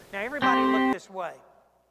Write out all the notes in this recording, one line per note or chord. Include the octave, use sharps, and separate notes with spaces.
C4 G4 C5